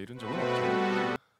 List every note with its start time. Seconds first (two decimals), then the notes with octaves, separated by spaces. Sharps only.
0.14 B2 A3 C4 F#4 B4
0.55 G3 B3 F#4 A4